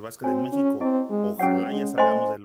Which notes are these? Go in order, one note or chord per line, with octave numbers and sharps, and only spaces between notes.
C4 F#4 C#5 G#5
C#4
C4 E4 G#4 D#5
G#3
F#3 C#4 G#4 C#5 F#5
G#3
A3 C5 D#5 G#5 C6